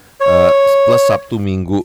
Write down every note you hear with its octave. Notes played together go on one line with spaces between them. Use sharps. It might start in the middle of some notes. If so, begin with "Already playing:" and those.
C#5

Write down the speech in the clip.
Eh, plus Sabtu Minggu.